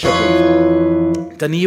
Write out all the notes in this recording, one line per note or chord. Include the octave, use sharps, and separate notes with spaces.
F2 E3 F4 B4 C#5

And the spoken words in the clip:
tragwyddol. Dyna ni